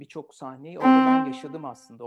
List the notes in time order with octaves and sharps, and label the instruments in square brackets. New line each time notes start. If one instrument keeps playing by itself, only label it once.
[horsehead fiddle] C4